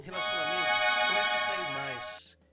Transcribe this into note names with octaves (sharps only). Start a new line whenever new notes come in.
D#5 F#5 G#5 C#6